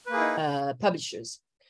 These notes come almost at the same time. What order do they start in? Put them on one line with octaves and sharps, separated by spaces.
B4 A#3 G#4 E4 D#4